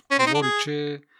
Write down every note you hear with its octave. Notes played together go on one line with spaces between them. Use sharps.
C#4
C4
D#4
D4
G#4